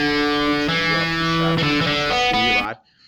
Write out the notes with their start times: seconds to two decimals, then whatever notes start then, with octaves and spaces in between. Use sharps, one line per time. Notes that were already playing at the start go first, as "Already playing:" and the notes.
Already playing: D3
0.68 E3
1.58 E3
1.63 D3
1.81 E3
1.87 D3
2.10 B3
2.34 B3